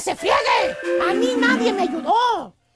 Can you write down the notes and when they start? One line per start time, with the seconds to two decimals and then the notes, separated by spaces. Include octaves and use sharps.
0.18 E5
0.27 D5
0.55 C5
0.84 F4
1.12 C4
1.24 D4
1.37 C4
1.48 A3
1.54 B3